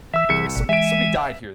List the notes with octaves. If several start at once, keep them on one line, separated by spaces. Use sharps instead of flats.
E3 E5 E6
C2 E3 G#4 C#7
G1 B2
E3 G#3 E5 G#5 D7